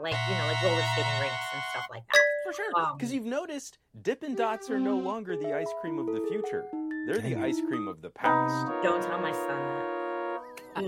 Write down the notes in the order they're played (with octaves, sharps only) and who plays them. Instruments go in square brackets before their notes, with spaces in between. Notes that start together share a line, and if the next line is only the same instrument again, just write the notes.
[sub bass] A#2 [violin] E5 A#5 [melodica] F#5 C6 C#6
[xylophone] D5 G#6 B6
[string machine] G4
C4
[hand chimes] G#4
E5
B5
E4
A4
G#4
F#5
D#4
A6
E4
D#4
D#6
[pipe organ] C3 [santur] B3 D#4
[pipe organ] F4 A#4 C#5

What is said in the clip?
like you know, like roller skating rinks and stuff like that. For sure. Um, Because you've noticed Dippin' Dots are no longer the ice cream of the future. They're Dang the it. ice cream of the past. Don't tell my son that. He